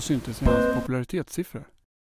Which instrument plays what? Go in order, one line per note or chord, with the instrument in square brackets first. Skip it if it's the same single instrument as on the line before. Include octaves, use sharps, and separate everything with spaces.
[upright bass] A#3 [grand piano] C4 C5 D#5 [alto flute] B4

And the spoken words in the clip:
syntes i hans popularitetssiffror.